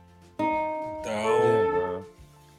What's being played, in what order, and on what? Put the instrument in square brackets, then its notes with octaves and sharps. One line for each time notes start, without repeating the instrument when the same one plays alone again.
[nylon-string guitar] D#4
[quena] A4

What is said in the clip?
Então,